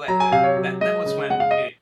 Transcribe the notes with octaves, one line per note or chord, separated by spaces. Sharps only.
F#3 A#5
G#5
C3 F5
C#5
F#3
G#3 D#5
C#3
G#3 F#5
F5
D#5